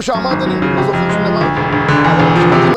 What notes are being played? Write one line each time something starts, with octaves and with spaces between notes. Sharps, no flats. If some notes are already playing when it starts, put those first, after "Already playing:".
F#2
G#1
F#3
C#3
C3
F2
G#3
F3
D2
E1
E1
D3
E2
E1
F3
C3